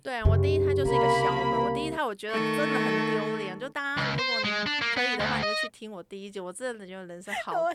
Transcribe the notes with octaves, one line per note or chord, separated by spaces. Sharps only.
C2 F#2 C#3
C3 A#3 B5
D#3 A3 A4 C#6
C#2
C5
G#3
D4
A#3
B3
D2
D#5